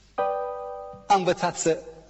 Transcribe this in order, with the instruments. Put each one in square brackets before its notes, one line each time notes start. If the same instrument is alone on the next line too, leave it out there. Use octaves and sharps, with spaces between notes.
[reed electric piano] B4 D5 G5 D#6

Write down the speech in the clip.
a învățat să